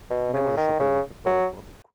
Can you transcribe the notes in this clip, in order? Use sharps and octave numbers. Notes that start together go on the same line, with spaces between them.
B2
C#3
D#3
C#3
F#3